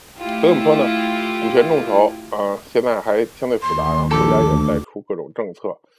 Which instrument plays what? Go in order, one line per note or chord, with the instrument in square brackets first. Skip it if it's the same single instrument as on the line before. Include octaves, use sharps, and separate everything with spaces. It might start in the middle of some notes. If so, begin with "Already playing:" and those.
[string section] A3 E4 F4 G4
[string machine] D#2 [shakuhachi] C6
[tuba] A#1 [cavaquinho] A4 [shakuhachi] D6
[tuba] D2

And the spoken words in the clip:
所以我们说呢，股权众筹啊，现在还相对复杂，然后国家也在出各种政策。